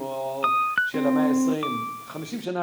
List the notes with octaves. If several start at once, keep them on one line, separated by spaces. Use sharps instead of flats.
D#6
F#6
C4
D6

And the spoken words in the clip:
או של המאה ה-20, 50 שנה